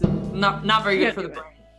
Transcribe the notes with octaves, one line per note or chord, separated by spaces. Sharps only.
D#3 G3 A3 A#3